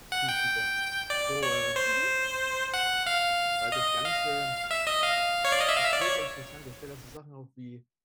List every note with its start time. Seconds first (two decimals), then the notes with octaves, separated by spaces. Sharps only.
0.12 F#5
0.29 G5
1.10 D5
1.43 C#5
1.76 C5
2.74 F#5
3.06 F5
3.72 D#5
4.05 F5
4.71 E5
4.87 D#5
5.03 F5
5.45 C#5
5.52 D5
5.61 D#5
5.69 E5
5.77 F5
5.84 E5
5.93 D5
6.01 C#5